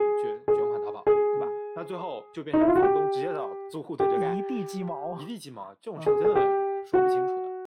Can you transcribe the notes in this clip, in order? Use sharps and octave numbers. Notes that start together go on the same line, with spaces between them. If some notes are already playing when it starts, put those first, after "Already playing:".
Already playing: G#4
G#4
G#4
D#4
E4
F4
F#4
G4
G4
G#4
G#4
G4
F#4